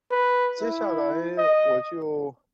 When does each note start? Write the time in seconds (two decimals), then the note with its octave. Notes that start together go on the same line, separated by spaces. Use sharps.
0.11 B4
0.61 E4
1.38 D#5